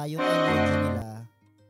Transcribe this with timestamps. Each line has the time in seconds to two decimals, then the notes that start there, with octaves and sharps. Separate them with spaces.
0.18 C4 D4 F#4 D#5
0.48 F#2 A3